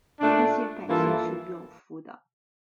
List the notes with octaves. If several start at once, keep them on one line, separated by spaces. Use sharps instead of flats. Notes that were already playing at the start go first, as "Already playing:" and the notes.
A#2 A3 D4
G2 E3 A#3 F4 A4